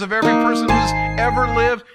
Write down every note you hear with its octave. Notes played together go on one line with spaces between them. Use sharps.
A#3 D#4
G#1 C5 G#5 A5 C7